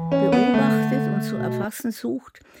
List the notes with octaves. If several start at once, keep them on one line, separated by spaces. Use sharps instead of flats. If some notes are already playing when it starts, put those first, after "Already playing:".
Already playing: E3
C#4
B3
D3 A3
B2